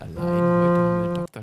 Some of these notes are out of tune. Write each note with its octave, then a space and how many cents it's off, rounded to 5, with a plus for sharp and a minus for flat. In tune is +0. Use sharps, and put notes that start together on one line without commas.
F3 -5